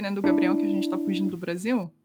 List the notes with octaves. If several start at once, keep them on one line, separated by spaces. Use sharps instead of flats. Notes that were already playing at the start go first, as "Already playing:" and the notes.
D4 E4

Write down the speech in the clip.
né, do Gabriel que a gente tá fugindo do Brasil.